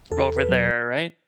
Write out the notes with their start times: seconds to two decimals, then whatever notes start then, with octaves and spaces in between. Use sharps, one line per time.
0.12 E2 A4
0.36 B4
0.49 B2 F#3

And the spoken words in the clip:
over there, right?